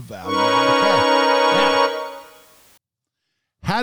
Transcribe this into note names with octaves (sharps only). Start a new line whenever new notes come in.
C#4 D#4 A#4 B4 C#6